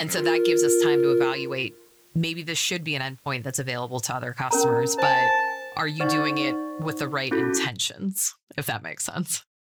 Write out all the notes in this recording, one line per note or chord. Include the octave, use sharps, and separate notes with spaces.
F4 A#4
C#4 A#4 A#5
C5 G#5 A5
D#4 C5 D5 F#5 C#6 A6
C#4 E4 F#4 A4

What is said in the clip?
And so mm-hmm. that gives us time to evaluate maybe this should be an endpoint that's available to other customers, but are you doing it with the right intentions, if that makes sense?